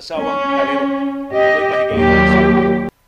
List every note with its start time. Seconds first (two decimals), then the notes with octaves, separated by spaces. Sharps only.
0.16 C#4
1.33 G4 D#5
1.93 D#2 A#2 F#3 G4